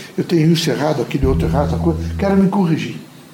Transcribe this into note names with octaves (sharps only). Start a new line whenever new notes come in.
E2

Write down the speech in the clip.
Eu tenho isso errado, aquele outro errado, coisa, quero me corrigir.